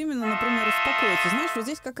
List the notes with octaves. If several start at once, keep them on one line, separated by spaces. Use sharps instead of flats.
A3 F4 A4 D#5 E5